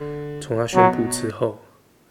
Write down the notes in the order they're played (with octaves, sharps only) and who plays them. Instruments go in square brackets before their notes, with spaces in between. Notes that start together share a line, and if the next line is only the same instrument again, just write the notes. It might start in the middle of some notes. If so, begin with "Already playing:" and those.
Already playing: [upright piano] D3
[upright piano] B2 [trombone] F#3